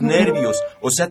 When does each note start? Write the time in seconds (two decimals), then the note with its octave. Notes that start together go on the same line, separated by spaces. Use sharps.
0.01 A#3
0.09 A#4
0.17 G#3
0.26 A#4
0.34 D5